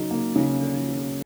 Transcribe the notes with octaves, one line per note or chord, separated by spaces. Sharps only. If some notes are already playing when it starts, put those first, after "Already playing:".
Already playing: C#3 F#3 D#4
A#3
C#3